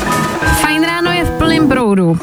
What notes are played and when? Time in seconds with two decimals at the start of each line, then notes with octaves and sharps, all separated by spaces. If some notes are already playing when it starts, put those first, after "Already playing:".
0.06 B5 D#6 A6
0.42 D#3 G#5 B5 G6
0.68 G6
1.06 C2 E3 B3 F#5
1.44 D2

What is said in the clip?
Ráno je v plném proudu.